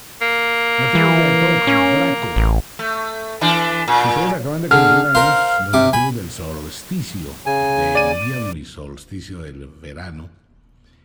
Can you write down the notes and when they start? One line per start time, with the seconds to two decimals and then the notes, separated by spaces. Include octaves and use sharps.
0.21 A#3
0.95 E3
1.67 C#4
2.36 A1
2.79 A3
3.41 E3 D4
3.88 A#2
4.71 D3 G#4 F6
5.15 A#4 C5 F5
5.73 C3 D6
5.93 G#5 B5
7.46 C#3 G#5
7.95 D5 D#7